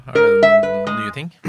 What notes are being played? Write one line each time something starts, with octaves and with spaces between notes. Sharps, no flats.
A#4
E5
B4
G#3